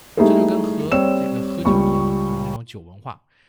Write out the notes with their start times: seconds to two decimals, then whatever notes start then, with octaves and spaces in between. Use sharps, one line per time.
0.17 G3 A3 D#4 E4 G4 G#4
0.92 G3 C4 C#5 D5 E6 E7
1.65 C#2 G3 C#6